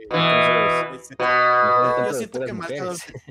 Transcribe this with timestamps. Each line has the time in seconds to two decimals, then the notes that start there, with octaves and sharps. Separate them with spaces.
0.11 B2 E3
1.20 B2